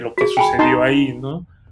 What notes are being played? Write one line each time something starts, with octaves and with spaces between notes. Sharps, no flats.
F#4 G#4
G5 G#5 B5
D#4 A5 C6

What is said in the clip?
lo que sucedió ahí, ¿no?